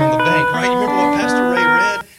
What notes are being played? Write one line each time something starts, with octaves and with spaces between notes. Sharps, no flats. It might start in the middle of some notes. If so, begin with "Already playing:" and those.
Already playing: D#4
B4
B3
D4
B3
A#4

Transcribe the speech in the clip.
on the bank, right? You remember what Pastor Ray read?